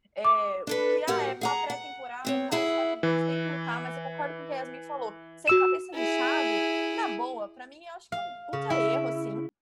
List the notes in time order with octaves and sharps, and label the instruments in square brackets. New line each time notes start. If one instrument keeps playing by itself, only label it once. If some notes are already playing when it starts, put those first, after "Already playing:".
[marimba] D6
[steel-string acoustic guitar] D4 A4 B4
F#2 A2 G4 A#4 F#5
G#4 F#5 A#5
F#5
B3 C4 C#5
E4 G#4 F#5
[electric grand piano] E3
[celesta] F#4 E6 E7
[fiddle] E4 G#4
[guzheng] F5
C#3
E4